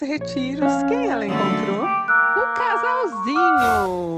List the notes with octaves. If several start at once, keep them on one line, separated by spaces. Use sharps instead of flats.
A#1 C#5
C#4 F5
D3 D#3 F#3 A3 A#3
G4
A#3 E6 F#6
C#6
F#5 D6 F6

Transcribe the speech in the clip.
retiros, quem ela encontrou? O casalzinho,